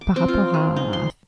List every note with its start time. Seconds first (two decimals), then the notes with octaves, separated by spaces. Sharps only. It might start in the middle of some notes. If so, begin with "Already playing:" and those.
0.01 D6
0.16 C4
0.28 F4
0.54 G#4
0.76 D#4
0.93 C6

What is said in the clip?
par rapport à,